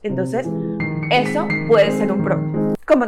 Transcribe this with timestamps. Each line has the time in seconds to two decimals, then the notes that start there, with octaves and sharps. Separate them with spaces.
0.09 C3
0.44 E3 G#3
0.80 D#3 C7
1.03 C#7
1.15 G#3 C4
1.26 B6
1.49 D#3 C7
1.85 G#3 C4
2.19 D#3
2.54 G#3 C4 D#4